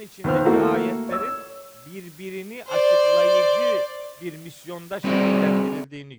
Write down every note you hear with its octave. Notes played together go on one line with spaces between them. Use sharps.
D#2 B3 F4 C5 F6
A3 A#3 E4 F#4 A4
C#5 E6
C5 D5
G3 C4 F#4 G#4 C#5 D5